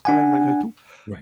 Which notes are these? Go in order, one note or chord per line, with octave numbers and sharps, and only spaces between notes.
D4 F#5 G#5